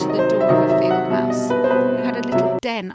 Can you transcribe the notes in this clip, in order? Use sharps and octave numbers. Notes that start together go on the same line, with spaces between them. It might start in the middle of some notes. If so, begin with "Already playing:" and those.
Already playing: C3 D#3 F#3
D#5
C5
E5
C3 D#3 F#3 D#5
E5
F#5
B2 G3 E5
D#5
B4
C5
B2 G3 B4
C3 F#3 E5